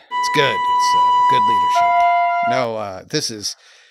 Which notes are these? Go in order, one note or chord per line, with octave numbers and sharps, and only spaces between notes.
B5
F5